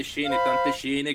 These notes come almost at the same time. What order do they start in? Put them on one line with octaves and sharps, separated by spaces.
F5 C5 B5